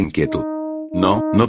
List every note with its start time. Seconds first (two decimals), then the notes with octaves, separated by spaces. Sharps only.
0.24 D#4
0.91 D#4